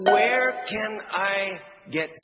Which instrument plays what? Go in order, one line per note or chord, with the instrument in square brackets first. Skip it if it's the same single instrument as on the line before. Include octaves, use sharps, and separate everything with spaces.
[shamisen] D#5 F#5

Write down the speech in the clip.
where can I get